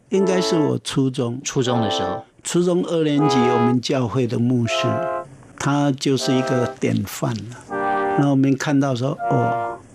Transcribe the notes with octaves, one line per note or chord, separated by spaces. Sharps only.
C#4 E4 A4
C4 E4 A4 D5 G5
B3 E4 G#4
F4 G#4 C5 E5
A#3 D#4 G4 C5 E5
G3 A#3 D4 G4
F4 A#4 D5 F5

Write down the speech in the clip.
应该是我初中初中的时候。初中二年级，我们教会的牧师，他就是一个典范了。那我们看到说，哦，